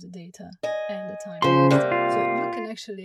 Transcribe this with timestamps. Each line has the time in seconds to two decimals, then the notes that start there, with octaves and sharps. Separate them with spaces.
0.63 D#5 G#5
1.42 C#3 F3 C5 C6
1.71 C3 G3 A#3
1.92 F4